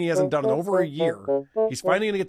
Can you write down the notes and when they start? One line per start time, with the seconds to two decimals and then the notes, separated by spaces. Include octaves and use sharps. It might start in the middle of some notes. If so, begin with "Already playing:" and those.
0.15 F#3
0.44 A3
0.72 F#3
1.00 E3
1.28 C#3
1.57 A3
1.85 F#3